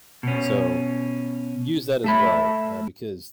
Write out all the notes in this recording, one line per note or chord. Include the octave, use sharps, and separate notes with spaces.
B2 C#4
A3 E5 B5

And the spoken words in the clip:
So use that as well uh, because